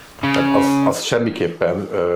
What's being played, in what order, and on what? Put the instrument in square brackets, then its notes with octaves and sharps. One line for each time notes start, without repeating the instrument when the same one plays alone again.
[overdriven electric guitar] C#3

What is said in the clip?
tehát az, az semmiképpen